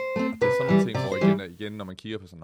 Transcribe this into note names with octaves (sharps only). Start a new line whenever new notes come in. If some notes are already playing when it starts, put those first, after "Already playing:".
Already playing: C5
A3 C4
C3 B4
E3 G3
C3 D5
C5
E3 G3